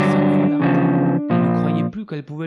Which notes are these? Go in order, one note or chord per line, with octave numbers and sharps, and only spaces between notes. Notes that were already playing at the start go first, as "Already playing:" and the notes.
Already playing: G2 D3 F#3 D4
E2 C#3 F3
A#2 F3